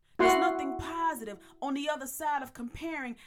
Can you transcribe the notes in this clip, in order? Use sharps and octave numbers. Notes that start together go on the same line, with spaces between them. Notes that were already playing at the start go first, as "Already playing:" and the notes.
E4 F#4 F#5 C6